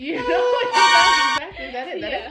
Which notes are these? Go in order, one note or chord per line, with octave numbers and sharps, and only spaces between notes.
B4
A#5 C#6 D6 F#6 G6 A#6